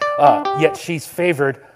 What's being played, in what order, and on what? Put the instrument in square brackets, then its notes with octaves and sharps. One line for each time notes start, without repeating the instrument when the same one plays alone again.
[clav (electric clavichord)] D5
D4
G4